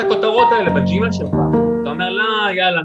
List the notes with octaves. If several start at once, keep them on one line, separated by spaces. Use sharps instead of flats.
G4
A#5
F#1
D#2
A#3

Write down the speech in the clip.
הכותרות האלה ב Gmail שלך, ואתה אומר לה יאללה